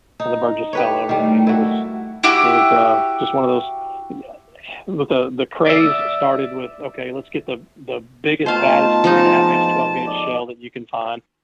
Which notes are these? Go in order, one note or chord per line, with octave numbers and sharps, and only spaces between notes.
D#4
G4 B4 C#5
D#3 G3 A3
E4 F#4
E4 F#4 G4
D5 E5
B2 D#3 A3 F4 C5 F5 A5
F3 G#3 D#4
D5 D#5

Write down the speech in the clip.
and the bird just fell over. I mean, it was it was uh, just one of those the the craze started with okay, let's get the the biggest, baddest three and a half inch 12 gauge shell that you can find.